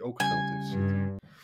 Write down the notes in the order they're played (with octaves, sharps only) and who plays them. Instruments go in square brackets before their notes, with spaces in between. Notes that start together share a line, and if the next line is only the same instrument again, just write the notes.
[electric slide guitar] C#3 G3 [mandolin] G#5
[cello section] G2